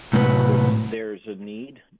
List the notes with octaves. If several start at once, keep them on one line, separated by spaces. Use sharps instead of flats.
A2 C3 F#3 F#4 A#4 B4